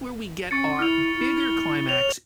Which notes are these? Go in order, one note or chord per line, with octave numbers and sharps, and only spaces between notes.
C#4 C#6 A6 C#7
E4 F6 F7
E4
G7
C#5 F7